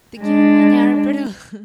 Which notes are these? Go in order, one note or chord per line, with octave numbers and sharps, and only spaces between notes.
G#3 D4